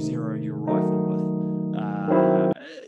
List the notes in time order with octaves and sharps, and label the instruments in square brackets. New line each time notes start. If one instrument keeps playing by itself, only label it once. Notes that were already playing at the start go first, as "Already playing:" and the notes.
Already playing: [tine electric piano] C3 D#3 A3 D#4
D#3 F#3 A3 D#4
D#3 F#3 C4 E4